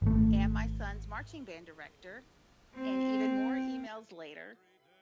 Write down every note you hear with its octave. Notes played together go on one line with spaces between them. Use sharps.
G#1 A3
C4